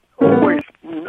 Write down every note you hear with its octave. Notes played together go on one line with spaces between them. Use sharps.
A2 E3 G3 C#4
B3
D4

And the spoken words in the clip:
always